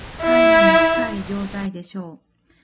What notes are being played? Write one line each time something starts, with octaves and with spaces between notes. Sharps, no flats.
E4